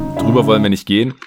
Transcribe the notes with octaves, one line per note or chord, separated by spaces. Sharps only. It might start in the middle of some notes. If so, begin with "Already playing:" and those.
Already playing: F2 C#3 F#3 D#4
C#3 F#3 E4 E5